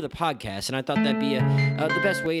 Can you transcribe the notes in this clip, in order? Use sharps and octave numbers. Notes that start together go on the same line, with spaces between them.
A3
C#3
C7
C5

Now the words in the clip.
the podcast. And i thought that'd be a, uh, the best way